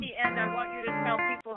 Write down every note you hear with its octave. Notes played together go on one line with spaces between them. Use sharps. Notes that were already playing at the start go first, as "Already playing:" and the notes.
F3 G#3 B3 F4
D3 G#3 C#4 D4
F4